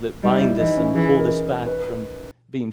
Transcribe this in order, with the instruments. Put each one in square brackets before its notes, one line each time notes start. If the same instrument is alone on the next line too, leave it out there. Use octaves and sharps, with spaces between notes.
[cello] G3 [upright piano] D#4
[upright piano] E4
[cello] E3 [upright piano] D#4
[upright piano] C#4
[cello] E3 [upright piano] G#4
[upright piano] A#4
B4